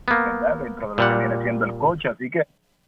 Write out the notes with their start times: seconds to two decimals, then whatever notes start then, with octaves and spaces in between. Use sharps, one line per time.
0.08 A#3 B3
0.98 A#2 G3 F#5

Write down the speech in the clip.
¿verdad? Dentro de lo que viene siendo el coche. Así que,